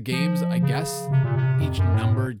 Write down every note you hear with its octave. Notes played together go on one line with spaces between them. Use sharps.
F3
C#3
C3
A#2
C3
F2
F#2
A2